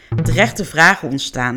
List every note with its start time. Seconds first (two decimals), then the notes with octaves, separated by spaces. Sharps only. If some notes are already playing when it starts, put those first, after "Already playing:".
0.12 A#2
0.18 E3
0.25 A#2
0.31 B2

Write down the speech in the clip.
terechte vragen ontstaan.